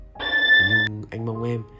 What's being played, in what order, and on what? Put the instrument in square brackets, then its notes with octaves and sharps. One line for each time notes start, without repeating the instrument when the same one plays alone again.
[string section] A6